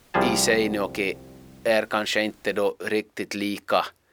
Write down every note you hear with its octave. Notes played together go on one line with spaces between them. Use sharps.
C2 F3 G3 G#4 A5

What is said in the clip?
i Seinioki är kanske inte då riktigt lika